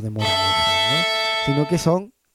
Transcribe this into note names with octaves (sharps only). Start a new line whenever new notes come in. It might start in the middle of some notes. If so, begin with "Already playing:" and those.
A4 E5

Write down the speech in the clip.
de moralejas, ¿no? sino que son